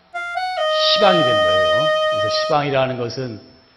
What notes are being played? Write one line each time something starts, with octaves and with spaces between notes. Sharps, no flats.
F5
F#5
D#5
D#5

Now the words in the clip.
시방이 된 거예요. 그래서 시방이라는 것은